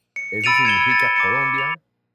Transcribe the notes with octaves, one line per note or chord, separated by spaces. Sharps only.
C#7
B5 E6 A6 D7 D#7 F7
G#6 C#7 E7 G7
A6
D6 A6 C#7
F7